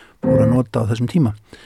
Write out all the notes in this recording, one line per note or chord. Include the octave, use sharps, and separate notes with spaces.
D#2 D#3 C4